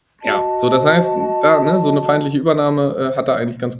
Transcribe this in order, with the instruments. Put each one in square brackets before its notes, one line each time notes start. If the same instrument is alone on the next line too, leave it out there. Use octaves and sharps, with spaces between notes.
[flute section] F#4 D#5 A5